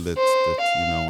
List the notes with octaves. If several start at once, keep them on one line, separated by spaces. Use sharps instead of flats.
C5
F5